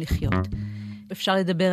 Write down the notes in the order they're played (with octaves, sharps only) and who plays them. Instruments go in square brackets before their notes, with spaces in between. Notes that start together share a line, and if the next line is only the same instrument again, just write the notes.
[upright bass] E2
G#2
F#2
G#2